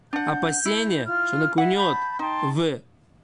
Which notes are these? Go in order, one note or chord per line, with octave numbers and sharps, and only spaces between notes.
D4 F#5 G6
E4
F4 F6
E4 F#5
A5 B5 G6
D#4 G5 A5 C6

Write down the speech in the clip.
опасение, что он окунет в